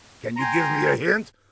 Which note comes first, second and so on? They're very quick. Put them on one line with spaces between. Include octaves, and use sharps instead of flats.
A#5 C6 G#5 G5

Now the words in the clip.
Can you give me a hint?